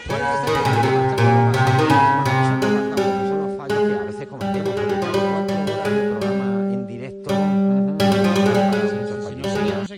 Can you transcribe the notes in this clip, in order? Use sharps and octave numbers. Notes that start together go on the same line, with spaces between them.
C#3
D#3
C#3
C3
A#2
C3
A#2
C3
C3
D#3
C#3
C3
G#3
G3
G#3
G3
G3
G3
G#3
G3
F3
G3
G3
G3
G#3
G3
G3
G3
G3
F3
G3
G#3
G3
G#3
G3
G#3
G3